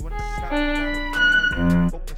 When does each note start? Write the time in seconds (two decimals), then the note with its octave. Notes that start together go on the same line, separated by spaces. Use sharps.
0.11 G#4
0.51 D4
0.85 B5
1.16 F#6
1.57 F2